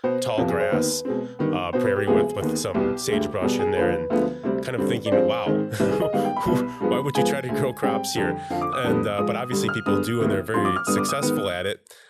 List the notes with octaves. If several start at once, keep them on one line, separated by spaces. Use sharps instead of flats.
B2 B3 C5
F2 C3 F3 B3
G#4
C5
D#2 D#3 B3 B4
B2 G#3 C4
G2 D#3 B3
B2 B3 C5
B4
G4
D2 C3 F3 G#3 B3 G#4
D#2 D#3 B3
C2 B2 B3 G4
D2 D3 G#3
B2 G3 B3 G#4
G#4
D#2 D3 F3 B4
D2 D3 F3 G#3 B3
D2 C3 G3 C4
G2 D3 G3 C4
D5
G2 F3 G#3 C4 C5
G#2 D#3 G#3 C4
C2 C3 D#3 B4
G#4
D#5
G#2 D#3 G3 B3 F5
G5
B5
C2 B2 B3
G2 F3 G#3 B3
G#2 F3 G#3 B3 G#5
D2 D3 G#3
G#2 G3 C4 G5
F2 D3 G3
F2 D3 F3 F5
D6
D#6
F2 D3 G3 B3
G#2 F3 G#3 D#6
G2 D3 G3
F6
G2 D3 G#3 B3 D#6
D2 C3 D#3 B3
G2 F3 C4 C6
D6
F6
G2 D3 G3 B3 D#6
D6
D#6
G#2 D#3 B3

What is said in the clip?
tall grass, uh, prairie with, with some sagebrush in there and kind of thinking, wow, why would you try to grow crops here? And, uh, but obviously people do and they're very successful at it.